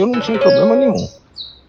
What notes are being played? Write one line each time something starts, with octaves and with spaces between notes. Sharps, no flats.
E3
D4
A#3
C3
C#4